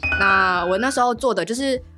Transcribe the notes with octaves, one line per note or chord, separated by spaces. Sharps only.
D#7
F#6
F6
G6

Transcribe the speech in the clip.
那我那时候做的就是。